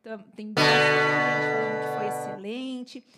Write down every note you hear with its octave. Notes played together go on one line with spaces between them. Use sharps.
B2 D3 B3